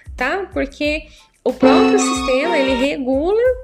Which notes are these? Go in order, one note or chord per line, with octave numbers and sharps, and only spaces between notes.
C4 F#4 A4 E6
C#6 D#6
G3 A#4